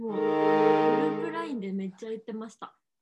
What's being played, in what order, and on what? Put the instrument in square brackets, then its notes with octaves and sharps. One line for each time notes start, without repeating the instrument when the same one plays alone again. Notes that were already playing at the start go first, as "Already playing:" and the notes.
[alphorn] D#3 [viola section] G#3 A4 A#4